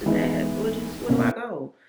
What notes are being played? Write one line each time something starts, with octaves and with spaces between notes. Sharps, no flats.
E3 G#3 B3 D#4
B2 A#3 C#4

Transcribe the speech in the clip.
Just ask, Lord Jesus, where do I go?